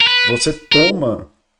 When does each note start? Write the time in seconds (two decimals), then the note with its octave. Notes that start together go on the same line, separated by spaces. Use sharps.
0.01 A#4
0.07 B4
0.72 A#4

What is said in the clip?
Você toma